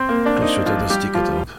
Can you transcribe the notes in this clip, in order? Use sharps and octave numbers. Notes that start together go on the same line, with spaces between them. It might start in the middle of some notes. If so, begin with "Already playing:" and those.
Already playing: C4 C5
A#3 A#4
D4
D#4
F3 F4
G3 G4
F3 F4